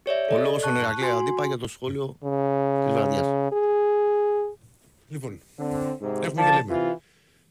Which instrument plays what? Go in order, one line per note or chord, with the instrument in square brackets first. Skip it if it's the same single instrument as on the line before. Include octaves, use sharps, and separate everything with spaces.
[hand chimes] G4 C#5 D5 E5
A4 D5 D#5
A5 C#6 F#6
F#4 G#5 C6
[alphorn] C#3
G#4
[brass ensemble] D3 C4
G#2 C3
F3 A#3 D5 A5
C3 E3 F4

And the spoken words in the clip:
Ο λόγος στον Ηρακλή Αντίπα για το σχόλιο της βραδιάς. Λοιπόν, έχουμε και λέμε.